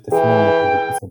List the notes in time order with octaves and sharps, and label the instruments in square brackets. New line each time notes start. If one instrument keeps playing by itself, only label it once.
[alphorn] E3 [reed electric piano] G#4 [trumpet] G5